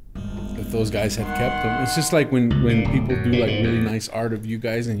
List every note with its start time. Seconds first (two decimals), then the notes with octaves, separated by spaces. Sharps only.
0.15 G1 E2 G3 G#3
1.19 D#3 F#5 C6
2.50 C#2
2.69 A#2
2.85 D1
3.09 F#2
3.32 A#2
3.47 G#2
3.64 E2